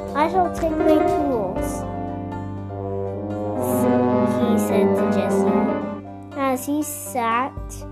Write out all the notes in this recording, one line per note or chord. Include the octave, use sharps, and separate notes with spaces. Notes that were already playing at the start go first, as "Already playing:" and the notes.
Already playing: G2
D#4
F4
D#4
F2 F4
D4
G2
G#2
B2 C4
G#3
B3
B2
G#3
G#2 G#3
G3
G2
G#3
F2 G3
G#3
D4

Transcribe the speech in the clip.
I shall take my tools, he said to Jessie as he sat